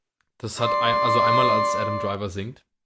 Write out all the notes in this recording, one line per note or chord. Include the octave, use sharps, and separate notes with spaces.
D5 C6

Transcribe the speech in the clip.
das hat, ein, also einmal als Adam Driver singt,